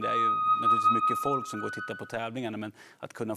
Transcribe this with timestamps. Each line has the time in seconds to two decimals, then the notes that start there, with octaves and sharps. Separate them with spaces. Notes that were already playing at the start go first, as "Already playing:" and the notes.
0.01 D#6
1.54 F#6